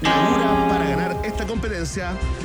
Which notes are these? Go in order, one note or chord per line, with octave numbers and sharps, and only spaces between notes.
F2 G#3 C#4 G4